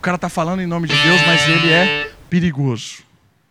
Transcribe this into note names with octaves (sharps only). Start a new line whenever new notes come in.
A4 D5